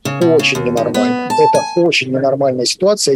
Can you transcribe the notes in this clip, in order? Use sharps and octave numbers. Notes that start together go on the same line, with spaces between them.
C#3
B2
C#3
D#2
D#2
B3
A5
G#5